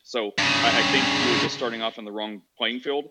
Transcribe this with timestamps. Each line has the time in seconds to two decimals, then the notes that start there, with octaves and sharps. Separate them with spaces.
0.38 G2 C#3